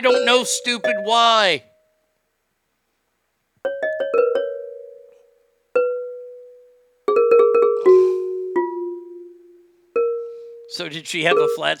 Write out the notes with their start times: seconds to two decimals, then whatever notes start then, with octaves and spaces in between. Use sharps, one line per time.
0.09 B4
0.14 C#5
0.84 D#5
3.65 C#5
3.83 D#5
4.00 C#5
4.14 A#4
4.18 B4
4.35 C#5
5.76 B4
7.08 G#4
7.16 A#4
7.31 A#4
7.39 G#4
7.54 A#4
7.62 G#4
7.86 F#4
8.56 F4
9.96 A#4
11.31 G#4
11.37 A#4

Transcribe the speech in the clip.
don't know, stupid, why. So did she have a flat